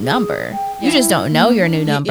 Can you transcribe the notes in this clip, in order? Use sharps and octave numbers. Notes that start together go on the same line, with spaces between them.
G#4
G5
E4
A#3
D4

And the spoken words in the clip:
number you just don't know your new number